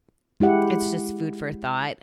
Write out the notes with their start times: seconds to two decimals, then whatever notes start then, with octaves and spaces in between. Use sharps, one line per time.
0.40 G#3 E4 G4 F#5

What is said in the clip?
It's just food for thought.